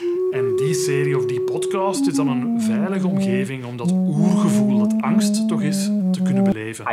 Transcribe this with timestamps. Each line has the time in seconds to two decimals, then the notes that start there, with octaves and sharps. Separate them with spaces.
0.01 F4
0.16 F#4
0.34 G4
0.50 F#4
0.59 G4
0.67 F#4
1.96 C#4
2.12 C#4
2.28 B3
2.44 A#3
2.61 A3
2.76 G#3
2.88 G3
2.99 F#3
3.10 G3
3.83 F3
3.90 F#3
4.14 G#3
4.87 A3
5.04 A3
5.20 G#3
5.36 A3
5.60 G3
5.85 G#3
6.01 F#3
6.18 F#3
6.34 G3